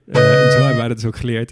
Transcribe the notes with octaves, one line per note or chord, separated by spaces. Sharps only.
C#3 B4 D#5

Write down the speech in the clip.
Eh, en zo hebben wij dat dus ook geleerd.